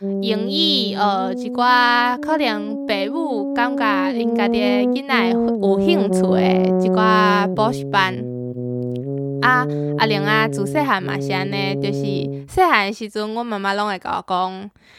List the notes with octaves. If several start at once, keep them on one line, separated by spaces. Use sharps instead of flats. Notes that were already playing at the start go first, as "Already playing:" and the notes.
Already playing: G3
B3
C#4
D4
C#4
A#3
B3
A#3
G3
F#3
C#3
B2
B2
C#3
D3
D3
C#3
C#3
C#3